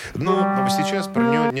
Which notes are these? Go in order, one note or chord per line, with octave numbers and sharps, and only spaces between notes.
F#3
G3
A#3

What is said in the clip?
Ну, сейчас про нее не